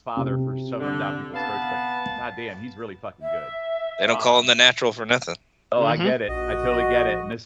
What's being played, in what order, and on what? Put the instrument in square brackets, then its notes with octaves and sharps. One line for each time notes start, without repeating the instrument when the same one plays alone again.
[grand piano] C3
[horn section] D3
B3 F5 A5
[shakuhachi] E5
[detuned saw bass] A#1 [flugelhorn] F#4 [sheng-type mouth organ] D#5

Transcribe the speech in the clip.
father for shoving him down people's throats, but goddamn, he's really fucking good. They don't call him the natural for nothing. Oh, I Mhm. get it. I totally get it. And this